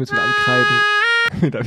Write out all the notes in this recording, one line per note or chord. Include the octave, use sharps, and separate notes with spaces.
G#4
A#4